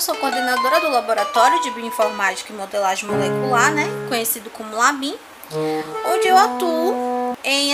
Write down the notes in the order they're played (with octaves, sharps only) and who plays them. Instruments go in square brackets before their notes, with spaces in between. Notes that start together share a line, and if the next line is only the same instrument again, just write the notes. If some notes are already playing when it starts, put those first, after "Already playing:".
[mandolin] A4
F#5
C6
D#5
D5
B4
B4
[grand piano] C#3 G#3
[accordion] D#3
A4
B3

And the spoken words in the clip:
sou coordenadora do Laboratório de Bioinformática e Modelagem Molecular, né, conhecido como LABIM, onde eu atuo em